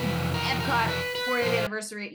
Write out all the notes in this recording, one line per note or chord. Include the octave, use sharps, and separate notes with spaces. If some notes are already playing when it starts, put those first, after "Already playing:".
Already playing: F2 C3 E3 B4
A#4
A#4
B4
B4
A#2 F3 C5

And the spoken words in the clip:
Epcot 40th anniversary.